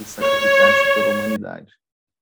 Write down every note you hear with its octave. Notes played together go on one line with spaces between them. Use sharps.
C#5